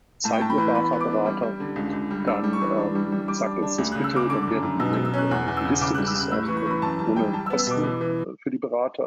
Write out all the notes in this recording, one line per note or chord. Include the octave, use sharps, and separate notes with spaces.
A2 A5
G5
A2 A5
B5
E3
B3 B5
B3
D6
D4
G3
G3
D3
C#2
C#2
G3
D4 E6
G3
C#6
E3
D4
G3
G3
G3 D6
D4
D4
D2
C#3 F#6
E6
C#3 D6
D3 D6
F#2
F#2
B2 E6
E6
B2
E6
C#4 F#6
E2 F#6
E2
E6
C#3
C#3 D6
G3 F#6
E6
C#3 F#6
A2 E6
C#6
E3
C#6
E3 B5
F#2 A5
G3 A5
G3 G5
G3 A5
E6
B3
E6
B2 D6
E3
E3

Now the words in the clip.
seid ihr BAFA-Berater? Dann ähm, sagt uns das bitte, dann werdet ihr hier äh, gelistet. Das ist auch äh, ohne Kosten äh, für die Berater.